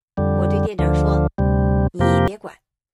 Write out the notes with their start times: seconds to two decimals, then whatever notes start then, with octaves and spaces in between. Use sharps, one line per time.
0.17 F2 D3 G3
0.79 D2 D3 F3
1.38 D2 C3 G3
1.99 F2 C3 F3 A#3 G4